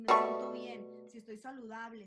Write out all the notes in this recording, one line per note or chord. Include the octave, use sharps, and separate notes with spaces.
B2 G3 A3 C#6